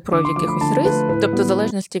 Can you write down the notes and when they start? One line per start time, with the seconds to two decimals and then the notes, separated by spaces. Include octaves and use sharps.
0.12 D3 D6
0.25 C6
0.36 F3 A3 D6
0.48 B5
0.61 D3 A5
0.84 F3 A3 B4
1.09 A2 B4
1.33 G3 B3